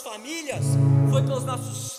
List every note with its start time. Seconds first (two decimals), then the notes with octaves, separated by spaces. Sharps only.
0.53 A2 C#3